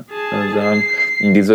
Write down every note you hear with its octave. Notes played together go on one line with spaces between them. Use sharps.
G#4 A5
C7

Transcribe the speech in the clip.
äh, sagen, die so